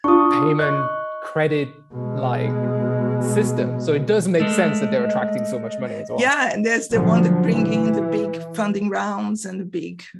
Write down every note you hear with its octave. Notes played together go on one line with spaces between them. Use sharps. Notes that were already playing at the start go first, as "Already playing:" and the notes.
D4 F4 C#6 D#6
D#5 C#6 F#6
B2 G#3
G#3 A3 D#5
A#2 D3 F3 F#3
E3